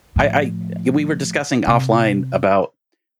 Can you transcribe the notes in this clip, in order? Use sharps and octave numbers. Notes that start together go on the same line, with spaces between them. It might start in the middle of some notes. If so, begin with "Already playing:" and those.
A2 F3
C3